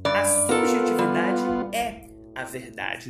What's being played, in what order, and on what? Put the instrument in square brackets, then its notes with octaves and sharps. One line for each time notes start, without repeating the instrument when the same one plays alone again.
[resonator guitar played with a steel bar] G2 D5
[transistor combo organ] B3 F4 [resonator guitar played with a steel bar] A4 A#4
[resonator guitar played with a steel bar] G3